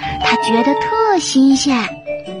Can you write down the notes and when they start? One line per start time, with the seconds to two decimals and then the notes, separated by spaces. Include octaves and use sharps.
0.23 A4 A#5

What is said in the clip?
它觉得特新鲜。